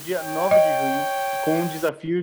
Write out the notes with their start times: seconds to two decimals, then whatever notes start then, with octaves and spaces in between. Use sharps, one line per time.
0.18 C#5 G5
0.51 D#5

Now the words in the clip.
dia 9 de junho com o desafio